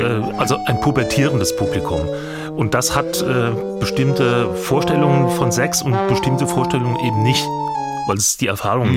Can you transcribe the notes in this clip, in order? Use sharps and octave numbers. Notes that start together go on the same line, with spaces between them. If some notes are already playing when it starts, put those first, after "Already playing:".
Already playing: G#2
G5
G5
F#5
A2
D5
C#5
B4
D3
D3 C#5
C#5
D#3
E3 B4
C5
B4
C5
F#3 B4
C5
B4
G3 A#4
A#4
B4
B4
A#4
F#3
B4
A#4
F3 B4
E5
F5
F#5
G3 G5
A#5
F3 A5
E3 A5
A#5
A5
D3
A#5
A5
C#3 G#5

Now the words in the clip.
äh, also ein pubertierendes Publikum. Und das hat äh, bestimmte Vorstellungen von Sex und bestimmte Vorstellungen eben nicht weil es die Erfahrung mhm.